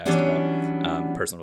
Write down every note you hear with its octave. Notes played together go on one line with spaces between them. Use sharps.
E3 F#3 G3 B3 C#4 D4